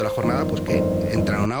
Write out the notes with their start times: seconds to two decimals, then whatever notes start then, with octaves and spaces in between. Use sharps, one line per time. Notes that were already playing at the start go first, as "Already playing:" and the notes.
Already playing: C5
0.23 G1 F2 D#3
0.68 G1 F2 D#3 C5
1.15 G1 F2 D#3